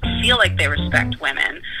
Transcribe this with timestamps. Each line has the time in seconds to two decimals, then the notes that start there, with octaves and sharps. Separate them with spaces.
0.03 G#1 F2 F3 A#3
0.45 F#2
0.76 D#2 F3 D4
0.91 D#1 A2 B3